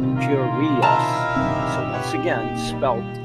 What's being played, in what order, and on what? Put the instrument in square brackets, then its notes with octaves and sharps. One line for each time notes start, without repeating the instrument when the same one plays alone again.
[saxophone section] A#3 F4
[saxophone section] C#4 D#4 E5 [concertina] E4 A#4 F5 [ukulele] A5 A#5
[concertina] B4 C#5 F#5